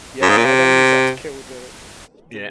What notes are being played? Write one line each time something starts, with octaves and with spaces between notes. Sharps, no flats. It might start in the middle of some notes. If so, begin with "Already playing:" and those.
F#2
G#2
A#2
C3